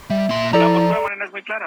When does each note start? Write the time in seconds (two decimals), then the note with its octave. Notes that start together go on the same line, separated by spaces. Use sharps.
0.10 G3 E5
0.29 A#2 C6
0.53 F3 E4 A4 D5 A#5